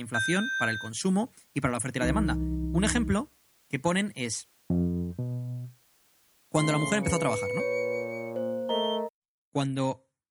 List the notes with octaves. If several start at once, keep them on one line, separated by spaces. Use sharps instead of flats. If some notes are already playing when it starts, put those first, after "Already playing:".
G6
C2 E3 D#4
F2
B2
C#3 E3 A3 C6
B4 C#7
A#2 C#5
A#3 C5
A3 A#4 D#5 A#5 G7